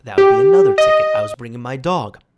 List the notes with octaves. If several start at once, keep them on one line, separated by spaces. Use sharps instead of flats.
G4
D#5